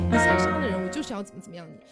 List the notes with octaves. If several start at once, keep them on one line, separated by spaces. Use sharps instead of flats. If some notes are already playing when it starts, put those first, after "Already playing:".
Already playing: F2 F3
A#3 D#4 A#4
F#3